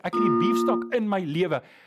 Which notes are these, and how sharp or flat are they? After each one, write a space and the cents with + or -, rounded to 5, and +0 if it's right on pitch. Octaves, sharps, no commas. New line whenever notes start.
A#3 +0 F4 +0 D#6 -35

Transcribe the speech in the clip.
Ek het die beefstok in my lewe.